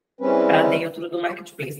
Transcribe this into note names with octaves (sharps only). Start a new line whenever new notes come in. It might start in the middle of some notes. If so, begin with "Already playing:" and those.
E3 G3 G#3 C4 C#4 B4